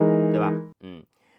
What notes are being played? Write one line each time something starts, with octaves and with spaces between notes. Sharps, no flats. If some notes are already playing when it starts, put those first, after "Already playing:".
Already playing: E3 G#3 D#4 A#4